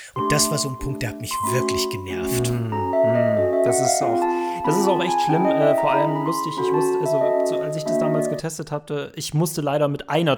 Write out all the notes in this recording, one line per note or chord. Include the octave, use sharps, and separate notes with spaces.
A3 D4 G4 C6
A3 D4 G4
C6
A3 C#4 F#4 B5
A3 C#4 F#4
C#4 F#4 A4 A#5
E5
D#5
C#4 F#4 A4 D#5
E5
F#5
F5
C4 F4 G#4
A5
C4 F4 G#4 B5
A5
G#5
C#4 E4 G#4 G5
D#5
E5
A#5
A#5
C#4 E4 G#4 B5
B5
C6
C#4 F#4 A4 B5
A5
E5
C#4 F#4 A4 D#5
D#5
A#3 D4 F#4 E5
D#5
D5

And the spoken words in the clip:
Und das war so ein Punkt, der hat mich wirklich genervt. Mm, mm, das ist auch, das ist auch echt schlimm, äh, vor allem lustig. Ich wusste, also zu, als ich das damals getestet hatte, ich musste leider mit einer